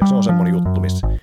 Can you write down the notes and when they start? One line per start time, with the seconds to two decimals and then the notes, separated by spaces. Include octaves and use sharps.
0.02 G3
0.29 F3
0.65 F#2
1.03 G#1